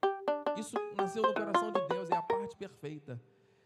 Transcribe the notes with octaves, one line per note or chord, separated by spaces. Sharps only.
G4
D4
D4
G#4
G4
C5
E3
F4
C#5
B4
A5
A#4